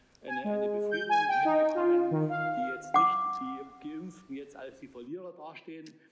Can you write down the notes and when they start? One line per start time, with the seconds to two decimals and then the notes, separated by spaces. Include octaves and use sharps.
0.28 G#5
0.44 G#3
0.91 G6
1.09 G#5
1.29 G5
1.45 D#4
1.75 F4
2.11 D#3
2.29 F5
2.94 F#5 D6